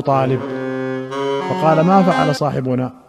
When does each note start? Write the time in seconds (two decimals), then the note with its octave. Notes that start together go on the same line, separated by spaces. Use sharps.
0.11 A#2
0.31 C3
0.39 C#3
0.46 C3
1.11 C#3
1.41 F#3
1.70 C#4
1.91 C4
2.11 C4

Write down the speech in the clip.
طالب فقال ما فعل صاحبنا؟